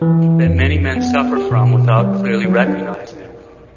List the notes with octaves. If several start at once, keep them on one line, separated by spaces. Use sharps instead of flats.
E3
F2
B3
G4
B2
G3
F#3
D4